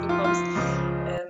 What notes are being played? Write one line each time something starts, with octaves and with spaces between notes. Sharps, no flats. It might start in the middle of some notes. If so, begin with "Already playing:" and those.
Already playing: F2 C3 F3
F4
F4
C#2 C#3 F3